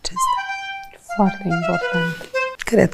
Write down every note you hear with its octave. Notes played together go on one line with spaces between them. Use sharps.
C6
B5
G5
G5
F5
G5
F5
E5
F5
B4
B4
C5